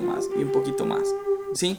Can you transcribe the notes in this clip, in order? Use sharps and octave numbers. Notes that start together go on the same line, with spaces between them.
F4
G4
G4
G4